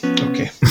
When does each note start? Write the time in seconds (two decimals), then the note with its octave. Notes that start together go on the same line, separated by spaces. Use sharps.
0.03 F3 B3 C#4
0.20 C3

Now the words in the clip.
Oké.